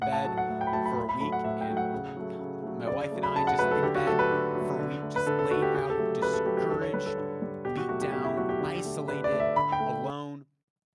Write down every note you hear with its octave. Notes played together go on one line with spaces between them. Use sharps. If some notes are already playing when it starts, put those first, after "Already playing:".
A2 F#5
A5
F#3 A3 A5
F#5
A2
G5
B5
F#3 A3 A5
B5
A2 B5
B5
F#3 A3 B5
F#5
A2 E5
G5
F#3 A3
F#5
C#3
F#3 A3
C#3
F#3 A3
C#3 D5
F#3 A3
B5
C#3 A5
F#5
F#3 A3 B4
A4
D3 G4
F#4
F#3 A3 A4
B4
D3
F#3 A3
D3
A3
B4
D3 A4
A4
A3 F#4
G4
C#3 G4
A4
F#3 A3
C#3 B4
A4
F#3 A3 G4
G4
D3 A4
C#5
G3 B4
A4
D3
G3
B2 G4
F#4
F#3 A3 F#4
G4
B2 G4
E4
F#3 A3 F#4
G4
D3
A3
D3 B4
D5
A3
E5
D3 B5
G5
A3